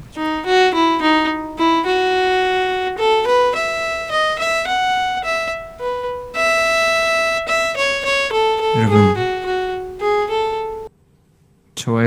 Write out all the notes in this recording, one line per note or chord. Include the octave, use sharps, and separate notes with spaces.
D#4
F#4
E4
D#4
E4
F#4
A4
B4
E5
D#5
E5
F#5
E5
B4
E5
E5
C#5
C#5
A4
A4
G#4
F#4
F#4
G#4
A4